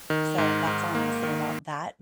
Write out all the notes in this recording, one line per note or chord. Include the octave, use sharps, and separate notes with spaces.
D#3
G#2
G#2
A#3
D#3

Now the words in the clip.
So that's all I'm going to say about that.